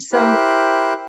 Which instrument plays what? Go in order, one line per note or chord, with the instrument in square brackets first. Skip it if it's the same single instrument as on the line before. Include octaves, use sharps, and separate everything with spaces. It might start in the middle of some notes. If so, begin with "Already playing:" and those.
[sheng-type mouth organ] E4 G4 A#4 C5 F#6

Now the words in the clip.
So